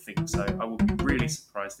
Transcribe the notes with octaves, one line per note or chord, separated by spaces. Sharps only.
E3
F3
F#3
G3
F#3
F3
E3
D#3